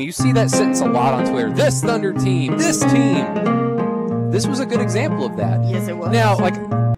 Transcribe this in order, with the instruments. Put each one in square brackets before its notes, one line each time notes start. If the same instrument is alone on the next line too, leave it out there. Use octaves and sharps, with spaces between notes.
[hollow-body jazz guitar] C3
F3 G#3 C4
C3 A#3
F3 G#3 C4
C3
D#3 G#3
C3
D#3 G#3
C3 C#4
F3 G#3
G#3
C3 A#3
F3 G#3
A#2
F3 G#3
A#2 G#3
F3 G#3
A#2
G#3
A#2
G#3
A#2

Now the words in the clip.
You see that sentence a lot on Twitter. This Thunder team, this team. This was a good example of that. Yes, it was. Now, like